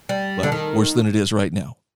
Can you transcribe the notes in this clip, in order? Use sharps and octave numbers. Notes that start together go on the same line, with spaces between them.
G3
D3
D#3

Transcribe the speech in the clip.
well, worse than it is right now.